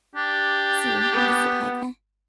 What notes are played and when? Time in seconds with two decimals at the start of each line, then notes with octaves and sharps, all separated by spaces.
0.16 D4 G4
1.12 B3